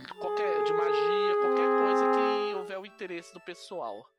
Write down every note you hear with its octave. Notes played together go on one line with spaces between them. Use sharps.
G#4
A4
C4